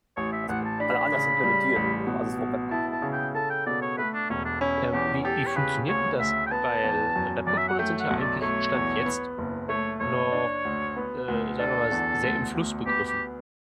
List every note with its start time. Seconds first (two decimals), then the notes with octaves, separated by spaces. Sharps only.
0.17 A1 C#5
0.33 E5
0.49 A1 F#5
0.65 A5
0.80 D4 B5
1.12 C#3
1.43 G3
1.76 A1
2.07 B2
2.39 B2
2.71 E4 A5
2.92 A5
3.02 C#3
3.13 G5
3.35 A4 A5
3.50 G5
3.66 B2 D5
3.82 C#5
3.98 A3 B4
4.14 D4
4.30 E1 C#4
4.45 D4
4.61 C#4 E4
4.93 E2 G4
5.24 G4 A4
5.47 C#5
5.56 C#3 B4
5.88 D2 C#5
6.19 D2 E5
6.47 G5
6.51 B3 A5
6.84 E2
7.16 F#2
7.47 F#2 D5
7.58 E5
7.68 F#5
7.79 A3 G5
8.00 F#5
8.10 B1
8.21 D5
8.42 A3 C#5
8.74 E2
9.05 B3
9.38 F#1
9.69 A3 C#5
10.00 F#1 C#5
10.32 D4
10.65 D2
10.97 B3
11.28 D2
11.59 D4 A4
11.91 E2
12.23 D2
12.55 D2
12.87 B3 G4
13.08 G4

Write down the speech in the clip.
also anders implementiert, halt auf Basis von Web Components. Ähm, wie, wie funktioniert denn das? Weil äh, Web Components sind ja eigentlich Stand jetzt noch, äh, sagen wir mal, sehr im Fluss begriffen.